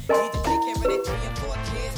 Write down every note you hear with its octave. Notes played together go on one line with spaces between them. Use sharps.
A#4 D#5 G#5 C6
E4
G4 B4